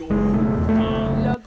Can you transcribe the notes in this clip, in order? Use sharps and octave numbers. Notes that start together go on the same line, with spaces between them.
F#1 G#3
B2 A3
E2
A3
F#1
F#1